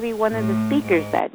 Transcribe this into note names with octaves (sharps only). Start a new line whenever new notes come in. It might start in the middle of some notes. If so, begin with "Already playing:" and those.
A2
G#2